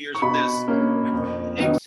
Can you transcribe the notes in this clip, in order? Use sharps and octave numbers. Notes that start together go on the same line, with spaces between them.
C#6
B2 B5
A#3 C#4
F2
D#3 F#3 B3